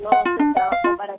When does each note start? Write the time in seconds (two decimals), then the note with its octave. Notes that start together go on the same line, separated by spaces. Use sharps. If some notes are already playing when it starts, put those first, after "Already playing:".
0.12 F#5
0.25 F4
0.39 D4
0.57 F#5
0.72 F5
0.84 F4